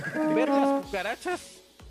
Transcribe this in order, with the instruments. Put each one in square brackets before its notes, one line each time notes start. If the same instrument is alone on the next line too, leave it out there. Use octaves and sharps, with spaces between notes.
[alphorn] D#4
C#4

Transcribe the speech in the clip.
ver las cucarachas